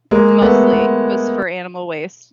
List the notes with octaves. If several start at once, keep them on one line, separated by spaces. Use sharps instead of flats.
G#3 A#3
A3 B3
B3